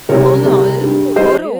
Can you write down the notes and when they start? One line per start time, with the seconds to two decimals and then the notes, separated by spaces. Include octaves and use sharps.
0.09 C2 C3 G3 A#4 C#5
0.45 C2 C3 G3
0.80 G2 G3
1.16 G3 C5 D#5